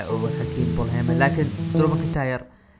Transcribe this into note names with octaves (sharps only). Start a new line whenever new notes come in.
E3 A4
C#3
E2
E2
F#2
E3
E3
F#2
G#2
E3
E3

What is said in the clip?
والحكيم بول هيمن لكن درو ماكنتاير